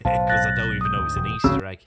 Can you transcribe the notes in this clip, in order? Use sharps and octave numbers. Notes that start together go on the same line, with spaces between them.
B1 A2 C5 F5 A5
F#6 A6 A#6
D#6 G6
D2 G#2
E1
A1 D2 G2 C#3 F#4 E6